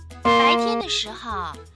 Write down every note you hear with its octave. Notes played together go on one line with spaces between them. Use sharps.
A#3 C6